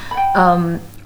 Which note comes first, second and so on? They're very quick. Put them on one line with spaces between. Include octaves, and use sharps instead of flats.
B5 F#5 G5